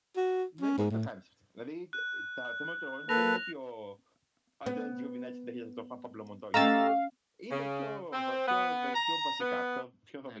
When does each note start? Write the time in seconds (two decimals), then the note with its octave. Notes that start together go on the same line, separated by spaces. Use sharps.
0.17 F#4
0.61 C#4
0.78 G#2
0.90 A2
1.93 F#6
3.09 A#3 A4 B4 A#6 F7
4.66 B3
6.54 A3 C#4 G4 D#5 F5 A#5 E6 A6
7.50 C#3
8.12 C4
8.47 B3
8.94 A#5
9.40 B3